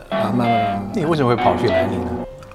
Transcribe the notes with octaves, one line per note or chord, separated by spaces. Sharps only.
A#2 G3 E5
F5
A#2 F#3 B3 F#5
E5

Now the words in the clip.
然后慢慢慢慢，你为什么会跑去兰陵呢？